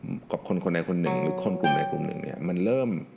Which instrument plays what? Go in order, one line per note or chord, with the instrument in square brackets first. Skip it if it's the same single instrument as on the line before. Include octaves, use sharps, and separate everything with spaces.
[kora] F#3
[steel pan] G5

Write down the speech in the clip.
กับคนคนใดคนหนึ่ง หรือคนกลุ่มใดกลุ่มหนึ่งเนี่ยมันเริ่ม